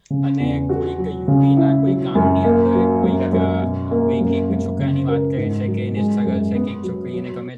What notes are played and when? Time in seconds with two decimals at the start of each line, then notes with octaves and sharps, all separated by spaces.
0.10 C#3
0.40 E2
0.69 F#4
0.98 F#3
1.28 C#3
1.57 E4
1.86 F#3
2.15 F#2
2.44 A#3
2.75 F#3
3.04 F#2
3.33 F#2
3.62 B2
3.91 A#3
4.20 F#2
4.50 F#2
4.79 C#3
5.08 A#4
5.37 G#2
5.67 F#3
5.96 G#3
6.25 F#2
6.55 B3
6.83 F#3
7.13 F#3